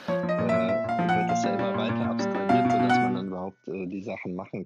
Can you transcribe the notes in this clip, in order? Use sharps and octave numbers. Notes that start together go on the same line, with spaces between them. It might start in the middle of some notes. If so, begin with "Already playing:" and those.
F3 C#5
F3
D#5
A#2
A#2 E5
A#2 E5
A#2 F5
F3
F#5
A#2
A#2 F5
G3
G3
A#2
A#2
A#2
G3
G3
B2 F5
B2 F5
B2
B2 F#5